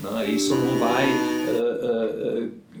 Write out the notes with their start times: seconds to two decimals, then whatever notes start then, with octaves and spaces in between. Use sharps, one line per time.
0.22 D4 G4
0.51 B2 E4
1.04 D#4 A5